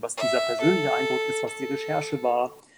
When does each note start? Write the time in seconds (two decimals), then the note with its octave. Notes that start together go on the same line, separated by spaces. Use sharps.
0.17 E5
0.61 A4
1.48 A4